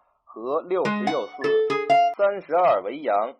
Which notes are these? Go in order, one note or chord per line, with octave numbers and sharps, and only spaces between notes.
G#3
F#5
A4
G#4
F5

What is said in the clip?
和六十又四，三十二为阳，